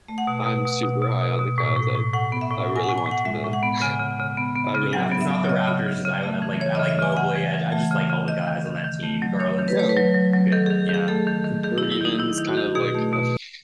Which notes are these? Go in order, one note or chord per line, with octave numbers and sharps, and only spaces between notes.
A3
F#5
B2
B2
B2
B2
B2
B2
B2
A2
A2
A2
A2 F#5
B3
E5
A2
A2
G#5
F#5
A2
G#5
A2 F#5
G#3 E5
A2
F#5
B3
C#3 G#5
C#3
C#3
B3
B3
C#3
F#3 F#5
B3
E5
F#3
C#5
C#3 D#5
C#3
C#3
C#3
A3
E3
E3 C#5
C#3 D#5
E5
C#3 G#5
G#5
C#3 F#5
E3
E3
A3
C#3
C#3
D#3 D#5
D#3
D#3
D#3
A3
F#3
D#3 C#5
D#3
B4
A3 C#5
B4
F#3
F#3
F#3
D#3 A4
D#3 G#4
D#3 G#4
A3 A4
D#3
D#3
D#3 G#4
D#3 E4
E4
D#3 D#4
D#3 E4
D#3
F#4
D#3
B2 G#4
A3
B2